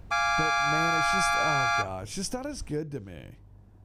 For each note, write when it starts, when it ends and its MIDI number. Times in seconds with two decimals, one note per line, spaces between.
0.11 1.81 77
0.11 1.81 80
0.11 1.81 86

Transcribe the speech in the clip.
But man, it's just oh it's just not as good to me.